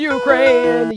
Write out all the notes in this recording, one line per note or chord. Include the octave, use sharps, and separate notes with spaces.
B4
E4
B4
E3